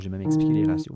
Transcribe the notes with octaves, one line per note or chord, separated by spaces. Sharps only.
D#3